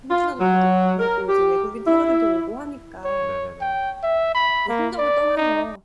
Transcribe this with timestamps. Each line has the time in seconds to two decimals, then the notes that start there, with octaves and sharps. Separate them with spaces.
0.10 F4
0.40 F#3
0.99 A#4
1.28 G4
1.86 E4
3.04 C#5
3.61 G5
4.03 E5
4.35 B5
4.69 A#3
4.98 D5
5.37 D#4